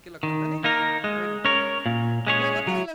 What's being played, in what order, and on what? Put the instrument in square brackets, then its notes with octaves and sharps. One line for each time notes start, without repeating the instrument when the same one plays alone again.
[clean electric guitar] D#3
A#3 D#4 A#4
G#3
C#4 A#4 C#5
A#2
G#3 C#4 G#4 C#5
F#3